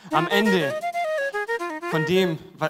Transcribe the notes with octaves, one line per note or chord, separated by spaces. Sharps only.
D#4
F4
A#4
A#4
C#5
D#5
F5
F5
D#5
C#5
G#4
A#4
F4
D#4
F4
A#4
C#5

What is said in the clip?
Am Ende von dem,